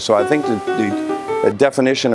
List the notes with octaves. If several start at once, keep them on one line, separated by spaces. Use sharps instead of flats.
F#4
G4
F#4
D#4
G4
A4